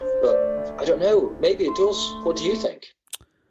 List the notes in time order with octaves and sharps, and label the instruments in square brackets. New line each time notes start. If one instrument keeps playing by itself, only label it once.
[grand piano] D4 [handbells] C5
[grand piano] A3 [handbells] D5
[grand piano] D2
D4
D2
D4
[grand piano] A3 [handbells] C6
[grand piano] A3
A3
A3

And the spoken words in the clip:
but I don't know. Maybe it does. What do you think?